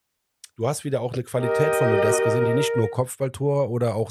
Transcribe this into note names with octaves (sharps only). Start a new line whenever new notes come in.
G4 A#4 D#5